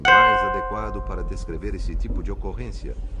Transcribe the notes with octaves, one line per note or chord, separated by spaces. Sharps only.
C5 F#5